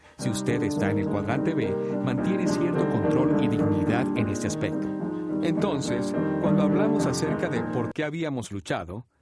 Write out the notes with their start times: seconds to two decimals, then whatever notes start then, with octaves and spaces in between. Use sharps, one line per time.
0.19 C3 G3 C4 D#4
0.47 D3 G#3 D4
0.76 G2 D#3 A#3 D#4
1.04 G2 D3 G#3
1.32 D#3 G3 C4 D#4
1.61 C3 G3 A#3 D#4
1.89 C3 G3 D4
2.17 A#2 G3 C4 D#4
2.46 C3 F3 G#3 D4
2.73 D3 G3 C4 D#4
3.02 F2 D#3 A#3 D4
3.30 G2 D3 G#3
3.58 F2 D#3 A#3 D4
3.86 A#2 G3 D4
4.15 A#2 G#3 C4 D#4
4.44 D#3 G#3 D#4
4.71 G#2 G3 C4 D#4
5.00 G#2 F3 G#3 D#4
5.28 D#3 G3 C4 D#4
5.56 F2 D3 G#3 D#4
5.85 A#2 G3 D4
6.13 F2 D#3 G3 C4 D#4
6.42 G2 D#3 G3 D4
6.70 D3 G3 D4
6.98 F2 C3 F3
7.26 G#2 D#3 G#3 C4
7.54 A#2 F3 C4 D#4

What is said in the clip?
Si usted está en el cuadrante B, mantiene cierto control y dignidad en este aspecto. Entonces, cuando hablamos acerca de por qué habíamos luchado,